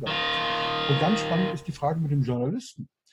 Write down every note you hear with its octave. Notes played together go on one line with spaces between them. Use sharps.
D#3 F4